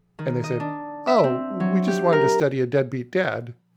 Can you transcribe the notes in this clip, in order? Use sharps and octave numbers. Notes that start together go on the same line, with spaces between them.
D#3
D#5
D4
E5
C4
F#3
G4
A#4